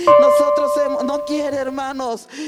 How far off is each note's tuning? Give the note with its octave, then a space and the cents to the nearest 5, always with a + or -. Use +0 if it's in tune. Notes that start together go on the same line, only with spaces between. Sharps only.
D5 +0 C6 +0